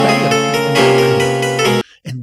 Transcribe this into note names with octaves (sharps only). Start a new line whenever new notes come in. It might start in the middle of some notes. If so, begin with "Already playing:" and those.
Already playing: C#3 F3 A3 C4
G#4
A4
A#4
C3 F3 A#3 C#4 B4
A#4
B4
B4
A4
B2 G#3 A#4